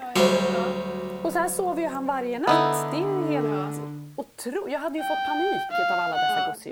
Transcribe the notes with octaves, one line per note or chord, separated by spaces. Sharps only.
D2 F#3 G3 C5
D3 B3 D#4 E4
G5
F5
F#5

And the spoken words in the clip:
Ja, ja, ja, ja. Och så här sover ju han varje natt. Det är ju helt Ja. Otroligt. Jag hade ju fått panik utav alla dessa Ja, gosedjur.